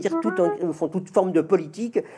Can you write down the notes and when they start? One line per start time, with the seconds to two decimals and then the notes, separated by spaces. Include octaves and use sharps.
0.09 E4
0.23 E4
0.28 F#4
0.41 G#4